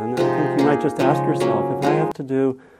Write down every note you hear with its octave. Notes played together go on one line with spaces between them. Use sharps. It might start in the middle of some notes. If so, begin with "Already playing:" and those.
Already playing: G#4
C3 F3 G#3 D#4
A#3 D#4 G#4
C#3 F3 G#3 D#4
F#3 A#3 C#4
F3 G#3 D#4 G#4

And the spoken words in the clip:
And I think you might just ask yourself if I have to do